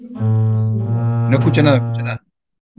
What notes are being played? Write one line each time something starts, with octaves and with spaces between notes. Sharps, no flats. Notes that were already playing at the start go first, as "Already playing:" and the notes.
A2
A#2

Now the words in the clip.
No escucho nada, escucho nada.